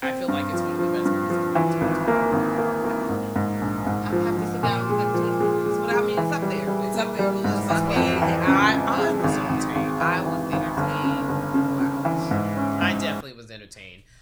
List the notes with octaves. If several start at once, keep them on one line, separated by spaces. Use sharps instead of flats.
C4
G2
F3
F3
G2
F3
E3
G#1
A#3
G#1
A#3
A#3
G#2
G#2
A#1
G#2
F3
F3
A#2
G#3
F3
G#3
G#3
G#3
E3
G3
G3
A#3
G3
G#2
E3
F2
E3
C#3
C#3
G#3
G#1
G#1
G#1
E3
E3
G#1
G1
C#3
G1
C#3
C#3
E3
G#2
C#4
G#2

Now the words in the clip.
I it feel like it's one of the best movies to come out of 2020. I. You know what? I'm gonna have to sit down and look at the 2020 movies, but I mean, it's up there. It's up there on the list. It's fucking I I was there. entertained. I was entertained throughout. I Um, definitely was entertained.